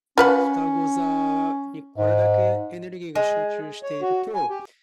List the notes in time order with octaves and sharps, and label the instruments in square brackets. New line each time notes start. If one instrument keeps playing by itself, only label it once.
[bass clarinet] C#4 [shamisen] F4 B4 F#5
[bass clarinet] G#2 [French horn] D#5
[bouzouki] G#3
[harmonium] C#5
F#4
G#5
G4